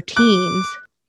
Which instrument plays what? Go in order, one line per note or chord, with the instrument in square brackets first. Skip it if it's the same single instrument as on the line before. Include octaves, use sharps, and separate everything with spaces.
[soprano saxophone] D6 [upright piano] F#6